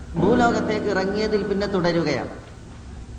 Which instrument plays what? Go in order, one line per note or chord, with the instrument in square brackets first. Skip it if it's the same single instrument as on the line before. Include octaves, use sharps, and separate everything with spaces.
[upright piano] G2 F3 A#3 B3 D#4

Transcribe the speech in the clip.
ഭൂലോകത്തേക്ക് ഇറങ്ങിയതിൽ പിന്നെ തുടരുകയാണ്.